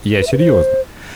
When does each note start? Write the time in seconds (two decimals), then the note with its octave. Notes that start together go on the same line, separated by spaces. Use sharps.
0.21 B4
0.27 E5
0.33 B4
0.38 C5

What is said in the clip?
Я серьезно.